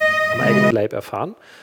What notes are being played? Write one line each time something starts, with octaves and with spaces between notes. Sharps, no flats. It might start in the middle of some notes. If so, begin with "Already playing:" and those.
Already playing: D#5
C#3 E3 G#3 B3 D#5